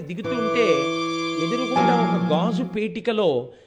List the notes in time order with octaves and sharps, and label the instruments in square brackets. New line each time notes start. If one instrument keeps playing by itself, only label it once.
[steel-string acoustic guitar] E3 [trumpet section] C#5 C6 D6
[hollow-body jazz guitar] F3 F#3 A#3 [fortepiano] G#5